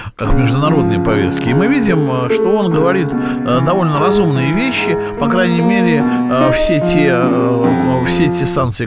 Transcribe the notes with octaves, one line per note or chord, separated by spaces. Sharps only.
C#2
F3
C#2
C#2
A3
A3
C#2
B2
E3
G#2
E3
G#2
A#3
A#3
B2
D#4
F3
C3
F2
F3